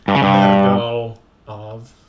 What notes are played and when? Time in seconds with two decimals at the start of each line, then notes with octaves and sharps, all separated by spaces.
0.08 G2
0.15 C#3
0.22 G2